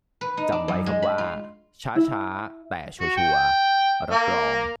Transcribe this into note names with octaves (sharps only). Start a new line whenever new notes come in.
B4
D#4
D4
F#2
G#3
B5
F4
E4
F#4
G5
A#3